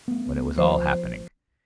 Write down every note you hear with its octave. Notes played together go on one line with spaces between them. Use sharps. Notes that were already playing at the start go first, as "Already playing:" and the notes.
A3 B3
F3 C5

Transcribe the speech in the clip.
when it was all happening,